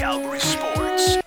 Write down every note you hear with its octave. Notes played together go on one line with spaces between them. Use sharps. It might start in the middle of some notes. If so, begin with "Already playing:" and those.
Already playing: C#4
D#4
F#4